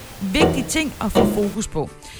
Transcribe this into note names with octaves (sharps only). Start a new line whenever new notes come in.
E2 C3 D#3 F#3
C#2 C3 D#3 F#3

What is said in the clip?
vigtig ting at få fokus på.